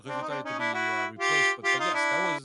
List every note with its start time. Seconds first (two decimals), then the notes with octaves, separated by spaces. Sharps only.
0.06 C4 D4
0.22 D#4
0.28 C4 D4
0.44 C#4 D#4
0.59 D4 E4
0.73 E4 F#4
1.18 F4 G4
1.64 F4 G4
1.79 D#4 F4
1.94 D4 E4